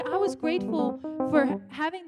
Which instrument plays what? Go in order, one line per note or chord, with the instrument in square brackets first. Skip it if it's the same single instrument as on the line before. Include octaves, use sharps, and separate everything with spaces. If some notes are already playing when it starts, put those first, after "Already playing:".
Already playing: [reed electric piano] B4 C5
F#4
C4
B3
G3
A3
B3
C4
D#4
C4
B3
G3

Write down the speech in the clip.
I was grateful for having